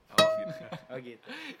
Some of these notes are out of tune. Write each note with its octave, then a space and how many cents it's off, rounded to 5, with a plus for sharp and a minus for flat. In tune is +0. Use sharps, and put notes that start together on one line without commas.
D#5 +45